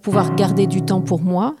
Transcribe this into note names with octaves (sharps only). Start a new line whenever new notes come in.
B2 D#3 C#4 F#4 C6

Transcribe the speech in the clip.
pouvoir garder du temps pour moi,